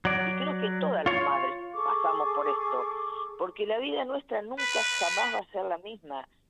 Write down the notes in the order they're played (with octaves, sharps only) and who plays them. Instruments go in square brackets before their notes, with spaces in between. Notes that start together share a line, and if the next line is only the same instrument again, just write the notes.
[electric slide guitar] F#3 D5
F4 C#5
[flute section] G#4 A4 C#6 D6
[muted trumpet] B4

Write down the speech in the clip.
Y creo que todas las madres pasamos por esto, porque la vida nuestra nunca jamás va a ser la misma.